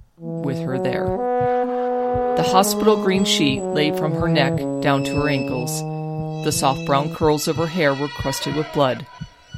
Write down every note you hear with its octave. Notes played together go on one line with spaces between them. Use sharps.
E3
F#3
B3
B3
G#3
G#3
F#3
E3
C#3
D#3
E3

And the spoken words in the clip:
with her there. The hospital green sheet lay from her neck down to her ankles. The soft brown curls of her hair were crusted with blood.